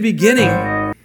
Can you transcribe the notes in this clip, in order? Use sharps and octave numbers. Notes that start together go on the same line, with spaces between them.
C5
G#1 C#5 D7
D#5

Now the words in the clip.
beginning